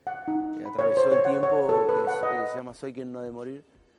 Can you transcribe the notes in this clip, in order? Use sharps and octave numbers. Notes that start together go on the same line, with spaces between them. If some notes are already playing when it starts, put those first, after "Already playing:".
F#5
D#4
B5
C#5
C5
C#5
F#5
C#5
A4
B4
F#5
D#5